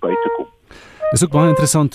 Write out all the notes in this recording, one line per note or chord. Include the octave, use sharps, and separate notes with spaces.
A#4
D#5
C5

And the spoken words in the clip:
by te kom. Dis ook baie interessant